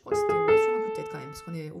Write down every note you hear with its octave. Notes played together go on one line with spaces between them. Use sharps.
G#4
G#4
A4